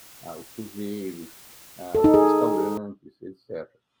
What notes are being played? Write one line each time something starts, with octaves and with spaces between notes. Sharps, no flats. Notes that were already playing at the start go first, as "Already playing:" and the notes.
A4
D#4
G#4